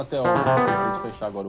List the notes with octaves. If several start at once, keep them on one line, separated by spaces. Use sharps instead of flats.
F3
C#3
C3
B3
G3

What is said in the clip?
até o, assim, pra gente fechar agora